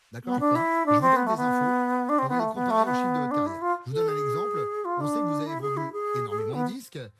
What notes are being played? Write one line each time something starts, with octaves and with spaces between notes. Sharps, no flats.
B3
D4
E4
D4
C4
B3
A3
B3
D4
C4
B3
A3
B3
A3
B3
D4
E4
F4
A4
G#4
F4
D4
E4
G#4
E4
G#4
G#4
A4
B3